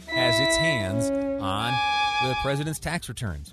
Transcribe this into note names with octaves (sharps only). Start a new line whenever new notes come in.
E4 B6
C#4
G#5 D6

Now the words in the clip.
has its hands on the president's tax returns.